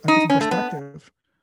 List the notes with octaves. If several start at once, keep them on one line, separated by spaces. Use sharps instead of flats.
D#4
C#4
A3
B3